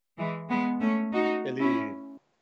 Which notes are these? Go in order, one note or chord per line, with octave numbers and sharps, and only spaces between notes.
E3 G#3
G#3 B3
A3 C#4
D#4 F#4
C#4 E4